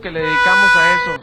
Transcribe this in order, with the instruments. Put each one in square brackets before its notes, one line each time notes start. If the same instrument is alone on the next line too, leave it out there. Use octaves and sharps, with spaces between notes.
[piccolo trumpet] B4